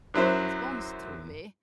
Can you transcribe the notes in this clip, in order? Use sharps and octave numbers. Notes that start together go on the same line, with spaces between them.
F#2 F#3 E4 C5